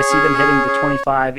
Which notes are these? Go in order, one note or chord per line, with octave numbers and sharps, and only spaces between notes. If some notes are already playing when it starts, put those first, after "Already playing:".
Already playing: G#4 C#5
C#4
G#4
G#4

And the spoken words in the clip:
see them hitting the 25